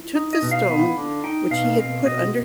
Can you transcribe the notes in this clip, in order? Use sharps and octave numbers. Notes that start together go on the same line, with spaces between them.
D#4
D#5
B2
F5
B3
D3
D#4 G5
B2 F5
C4 F5
B2 D#5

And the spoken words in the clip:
took the stone which he had put under